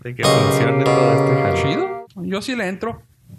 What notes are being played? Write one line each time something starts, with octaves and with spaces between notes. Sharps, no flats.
B1 C#3 A#3 G4 D#5 F5 C#6
B2